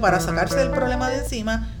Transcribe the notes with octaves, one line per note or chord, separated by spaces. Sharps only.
E3
E3
E3 C#5
D4
D4
B4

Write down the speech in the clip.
para sacarse del problema de encima,